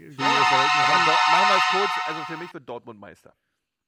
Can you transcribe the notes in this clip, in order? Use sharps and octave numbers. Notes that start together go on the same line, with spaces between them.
F#5 A5 A#5 C6 D#6 E6